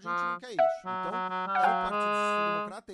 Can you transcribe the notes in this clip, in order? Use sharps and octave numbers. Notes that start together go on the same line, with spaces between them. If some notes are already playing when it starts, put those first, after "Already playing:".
F3
E5 F#5
F#3
F#3
F#3
G3
F#5
F#3 F5 G5
G#3